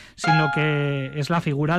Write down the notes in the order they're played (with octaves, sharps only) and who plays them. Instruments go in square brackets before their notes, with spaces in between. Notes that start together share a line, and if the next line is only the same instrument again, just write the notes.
[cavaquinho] F5 G#5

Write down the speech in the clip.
sin lo que es la figura